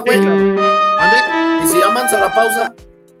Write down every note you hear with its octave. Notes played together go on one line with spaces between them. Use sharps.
G3
D#5
A5
E4
D#5
G5
G5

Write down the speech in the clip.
güey. Sí, claro. ¿Mande? ¿Y si llaman a la pausa?